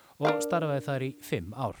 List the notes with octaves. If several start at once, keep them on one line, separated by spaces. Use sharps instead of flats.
D4 A#4 F5